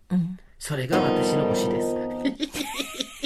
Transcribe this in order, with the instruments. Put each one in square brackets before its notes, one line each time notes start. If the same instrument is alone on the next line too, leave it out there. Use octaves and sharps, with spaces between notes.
[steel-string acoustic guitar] F2 F3 D#4 [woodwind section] A2 G3 [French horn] D#3 [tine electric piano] B3